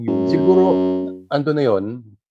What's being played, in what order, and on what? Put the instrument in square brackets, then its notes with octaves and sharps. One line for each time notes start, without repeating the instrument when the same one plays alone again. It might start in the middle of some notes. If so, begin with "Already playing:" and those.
[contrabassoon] F#2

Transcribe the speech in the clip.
humor. Siguro andun na 'yun,